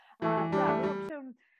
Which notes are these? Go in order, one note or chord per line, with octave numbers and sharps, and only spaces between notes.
E3 A3
E3
G3 D4
A3
G3